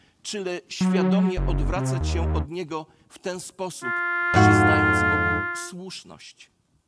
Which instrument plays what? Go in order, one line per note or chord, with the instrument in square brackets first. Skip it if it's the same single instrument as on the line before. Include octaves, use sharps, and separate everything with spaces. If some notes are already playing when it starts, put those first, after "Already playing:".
[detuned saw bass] F#3
F#1
C3
D#2
[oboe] F4
[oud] F2 G#2 F#4